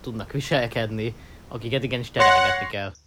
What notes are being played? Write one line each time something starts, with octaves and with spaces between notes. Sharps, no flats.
C#5 F#5 C6 A#6